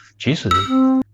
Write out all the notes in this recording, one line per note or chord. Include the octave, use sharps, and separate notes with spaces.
E6
C4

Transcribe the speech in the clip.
其实